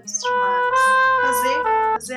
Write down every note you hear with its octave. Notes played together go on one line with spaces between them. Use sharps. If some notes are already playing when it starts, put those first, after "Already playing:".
B4
C5
B4
A4